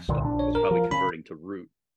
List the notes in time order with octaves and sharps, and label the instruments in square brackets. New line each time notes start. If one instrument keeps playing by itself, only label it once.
[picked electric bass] C2 A#2 D3
A#1 D4
[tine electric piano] C#5
A#4
[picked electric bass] F3
[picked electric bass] C#3 [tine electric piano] B5